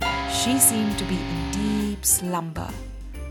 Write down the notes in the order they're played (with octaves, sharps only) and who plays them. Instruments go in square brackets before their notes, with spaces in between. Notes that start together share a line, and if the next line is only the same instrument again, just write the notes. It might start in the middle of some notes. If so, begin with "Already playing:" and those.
[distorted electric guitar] C#4 G4 [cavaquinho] F5 B5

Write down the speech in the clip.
She seemed to be in deep slumber.